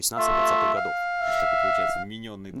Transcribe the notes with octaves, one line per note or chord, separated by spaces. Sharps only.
A3 F4 E5
F5
E5